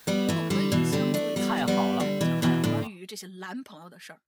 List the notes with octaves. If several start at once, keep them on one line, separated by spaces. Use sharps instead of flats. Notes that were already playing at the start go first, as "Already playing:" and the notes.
G3 B3
E3 A3
D3 G3
B2 E3
D3 G3
A3 D4
G3 B3
G3 B3
D3 G3
B2 E3
B2 E3
A2 D3